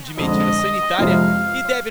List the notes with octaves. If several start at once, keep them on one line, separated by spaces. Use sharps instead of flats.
F2 D3 G#3 D#5
F2 C3 F3 G#3 C4 F5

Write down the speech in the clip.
de medida sanitária e deve